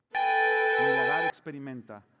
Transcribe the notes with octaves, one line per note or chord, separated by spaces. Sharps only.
A4 B4 G5 G#5 A6